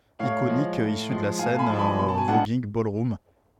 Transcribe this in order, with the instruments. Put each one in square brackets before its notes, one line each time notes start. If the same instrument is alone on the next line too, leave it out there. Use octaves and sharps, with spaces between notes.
[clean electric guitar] A2 [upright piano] C#5 F5
[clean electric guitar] F3 G#3
A2
F3 G#3
[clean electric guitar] A2 [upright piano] F5 G#5
[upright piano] A5
G#5 B5
[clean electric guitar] F3 G#3 [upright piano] A5
[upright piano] G#5 B5
[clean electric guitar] B2 [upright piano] B5
[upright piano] A5
G#5
[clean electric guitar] G#3 B3 D4 F4 [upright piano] F#5 A5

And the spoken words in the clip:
iconiques issus de la scène voguing ballroom,